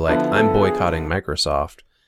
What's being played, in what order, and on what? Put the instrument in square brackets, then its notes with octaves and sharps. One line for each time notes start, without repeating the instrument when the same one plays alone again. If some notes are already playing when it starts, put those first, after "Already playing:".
[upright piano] D3 F3 B3 E4
[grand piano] A4
G#4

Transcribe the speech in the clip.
like, I'm boycotting Microsoft,